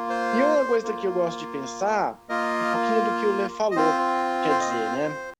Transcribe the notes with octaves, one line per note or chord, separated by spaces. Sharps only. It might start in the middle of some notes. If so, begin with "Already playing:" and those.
Already playing: A#3 F4
C5
A#3 F4
A#3 F4 A#4 D#5
D#5
C4 F4 C5
C5
D#5
C5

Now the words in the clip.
E uma coisa que eu gosto de pensar, um pouquinho do que o Lê falou, quer dizer, né?